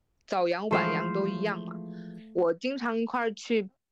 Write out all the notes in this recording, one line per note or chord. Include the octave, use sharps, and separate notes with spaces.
E3 F3 G#3 A3 C5 F5